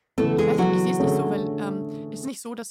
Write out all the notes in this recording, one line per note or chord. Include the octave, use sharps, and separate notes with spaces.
C#3 E3 A3 B3 A4
G#3 G#4
F#3 F#4
D3 A3 C#4 G#4